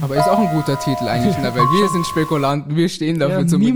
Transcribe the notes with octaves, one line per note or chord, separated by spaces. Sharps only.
D#5 F5 B5
C6 C#6